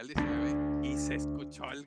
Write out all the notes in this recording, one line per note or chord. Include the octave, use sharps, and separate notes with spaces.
D2 G3 D4